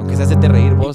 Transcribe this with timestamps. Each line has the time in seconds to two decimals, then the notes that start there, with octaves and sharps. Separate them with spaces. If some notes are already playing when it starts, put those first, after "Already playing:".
Already playing: F#2 C#3
0.22 G3